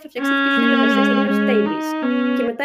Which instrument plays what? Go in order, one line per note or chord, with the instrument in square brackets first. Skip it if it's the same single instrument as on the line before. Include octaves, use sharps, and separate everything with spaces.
[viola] C#4
[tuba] A#3
G#3
[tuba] G#3 [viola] C#4
[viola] D#4
[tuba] B3 [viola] C#4